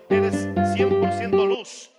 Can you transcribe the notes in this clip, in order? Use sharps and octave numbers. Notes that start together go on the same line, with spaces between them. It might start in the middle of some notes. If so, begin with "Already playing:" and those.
G2 G4
D4
G2 F4
G4
G4
G3 F4
G4